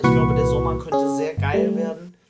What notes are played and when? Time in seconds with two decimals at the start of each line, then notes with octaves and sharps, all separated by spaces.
0.03 C2 A#2 E3 F#4 B4 C#6
0.92 C#4 G#4
1.37 G1
1.54 G3 A3